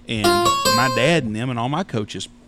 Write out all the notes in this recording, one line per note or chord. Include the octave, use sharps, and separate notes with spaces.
F4
C#5
C5